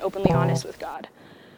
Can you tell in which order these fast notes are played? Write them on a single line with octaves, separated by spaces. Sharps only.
F3 E3 C3